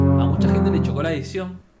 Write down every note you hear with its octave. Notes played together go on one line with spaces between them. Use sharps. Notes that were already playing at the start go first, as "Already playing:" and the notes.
Already playing: F#2 C#3
F2 C3 G3